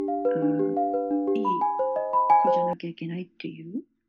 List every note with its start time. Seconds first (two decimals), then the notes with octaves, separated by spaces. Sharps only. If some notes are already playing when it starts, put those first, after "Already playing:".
Already playing: D4 G4
0.08 F5
0.25 B4
0.42 D4
0.59 G4
0.77 F5
0.94 B4
1.11 D4
1.28 G4
1.45 B5
1.61 G#5
1.79 C5
1.96 D#5
2.13 B5
2.30 G#5
2.47 C5